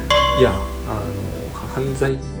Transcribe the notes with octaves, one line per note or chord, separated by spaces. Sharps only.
D5 C6 C#6 C7 F#7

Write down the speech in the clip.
やあの犯罪